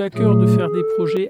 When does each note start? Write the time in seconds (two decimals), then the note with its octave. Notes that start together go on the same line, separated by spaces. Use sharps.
0.15 A#2 F#3 A3 G#4
0.74 A4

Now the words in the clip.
à cœur de faire des projets